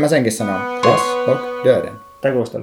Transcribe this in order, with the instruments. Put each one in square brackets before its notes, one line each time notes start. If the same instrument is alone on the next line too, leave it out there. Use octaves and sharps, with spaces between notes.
[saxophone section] B3
[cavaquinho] C#5 C6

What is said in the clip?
mä senkin sanoa. Class of Döden. Tämä kuulostaa